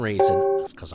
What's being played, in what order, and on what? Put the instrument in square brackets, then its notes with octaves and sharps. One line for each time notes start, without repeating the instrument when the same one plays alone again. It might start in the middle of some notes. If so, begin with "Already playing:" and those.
[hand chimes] G4 C#5 G5